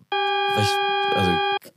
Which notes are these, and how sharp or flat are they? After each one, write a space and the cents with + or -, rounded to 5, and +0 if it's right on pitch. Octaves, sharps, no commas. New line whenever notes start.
G4 +0 G#5 -35